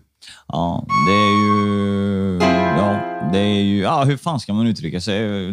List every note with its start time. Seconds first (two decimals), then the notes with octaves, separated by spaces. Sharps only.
0.90 C#6
2.40 F3 C4 E4 F4 G#4